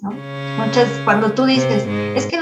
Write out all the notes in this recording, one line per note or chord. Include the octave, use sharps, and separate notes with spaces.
C#3 C#4
C3 C4
G#2 G#3